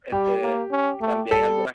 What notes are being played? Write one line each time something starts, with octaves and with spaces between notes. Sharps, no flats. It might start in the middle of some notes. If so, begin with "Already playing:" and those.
G3 G4
A#3
C#4
A3
G3 A4